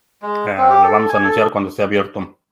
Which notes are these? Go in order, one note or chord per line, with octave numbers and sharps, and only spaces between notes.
G#3
C4
G4
A4
G#5
A4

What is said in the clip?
Eh, lo vamos a anunciar cuando esté abierto.